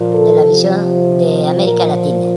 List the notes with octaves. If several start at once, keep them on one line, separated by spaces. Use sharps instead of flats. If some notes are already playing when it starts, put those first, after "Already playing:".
Already playing: A#2 F3
A4
C3 F3
A#2 F3 A#4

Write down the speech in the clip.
de la visión de América Latina.